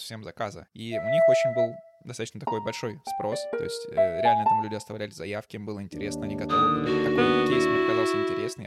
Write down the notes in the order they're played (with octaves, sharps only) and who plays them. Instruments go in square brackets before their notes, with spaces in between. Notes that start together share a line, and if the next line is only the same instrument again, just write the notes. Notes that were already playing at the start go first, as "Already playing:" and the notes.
[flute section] E5
[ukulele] A#5
G5
D5
A#4
E5
G#5
A5
[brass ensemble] D#2 D4
[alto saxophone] D3 [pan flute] D#6
[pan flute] F#4
[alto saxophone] B3
E4